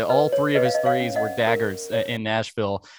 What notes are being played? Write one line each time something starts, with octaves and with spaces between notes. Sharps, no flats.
B4 D#5
C#5
B4 D#5
F5
D#5
C#5 F5
C#4
D#5 F#5
A#4
C#5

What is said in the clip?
All three of his threes were daggers in Nashville.